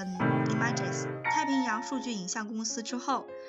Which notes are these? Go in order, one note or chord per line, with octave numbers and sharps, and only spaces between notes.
A2 C3 D#3 G3
A5 A#5 A#6 C#7